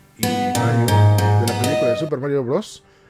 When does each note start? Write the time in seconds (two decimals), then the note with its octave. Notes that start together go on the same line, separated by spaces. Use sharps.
0.23 B3
0.55 A#2
0.88 G#2
1.18 G#2
1.48 B3
1.64 D#5